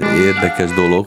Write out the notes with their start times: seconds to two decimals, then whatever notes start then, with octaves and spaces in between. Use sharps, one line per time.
0.02 G#3 D4
0.36 G#4 F5 F#5
0.70 B4